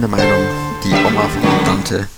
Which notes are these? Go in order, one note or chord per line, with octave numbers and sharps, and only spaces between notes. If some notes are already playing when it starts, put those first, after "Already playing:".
D3 A4 C5 F#5
F#2 D#3 G3 A#3 E4 E5
F2 D3 D#3 G3 A3